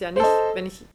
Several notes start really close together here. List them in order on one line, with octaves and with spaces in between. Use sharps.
C5 A4 D#5